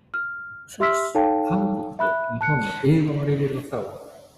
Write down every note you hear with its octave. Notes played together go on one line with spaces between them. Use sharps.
F6
G4 E5 C6 E6 F6 B6
D#4 A4 C#5 F5 G5 A5
E5 B5 F#6
A5 F#6 C#7